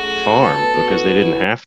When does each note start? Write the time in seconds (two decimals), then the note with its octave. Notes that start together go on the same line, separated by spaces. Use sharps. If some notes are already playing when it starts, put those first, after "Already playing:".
Already playing: A3 C#4 F#4 G#4
0.10 F#3
0.26 A3
0.42 B3 A4
0.58 B3
0.74 B2
0.89 E4 F#4
1.06 B4
1.21 E4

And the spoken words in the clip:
farm because they didn't have